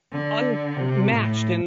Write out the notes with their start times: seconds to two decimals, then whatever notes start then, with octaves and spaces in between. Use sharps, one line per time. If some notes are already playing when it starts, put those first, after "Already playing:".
0.12 D3
0.76 C3
1.09 A2